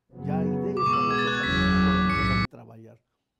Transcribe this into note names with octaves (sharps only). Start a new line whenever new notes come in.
F#2 C#3 F#3 B3
C#2 B2 G#3 B3 D6
C#6
E6
G#6
A6
F#6
G#6
F#1 E2 C#3 F#3 C#4 B6
B1 A2 E3 C#7
B6
C#7